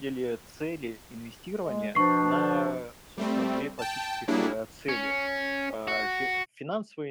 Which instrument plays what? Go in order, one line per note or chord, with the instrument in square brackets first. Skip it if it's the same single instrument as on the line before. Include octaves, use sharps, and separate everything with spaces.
[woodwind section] G#3
[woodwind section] B2 F3 D4 [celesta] C#6 C7
[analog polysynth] G3 A3 C4
G5 A5
F#3 G3 A#3 D4 E4 G#4
[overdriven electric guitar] C#4
F#4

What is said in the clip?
деле, цели инвестирования на, собственно, две классических э, цели. А, финансовое